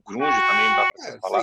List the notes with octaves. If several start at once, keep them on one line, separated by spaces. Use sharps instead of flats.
F#4 G5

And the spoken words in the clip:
grunge também não dá para é, falar.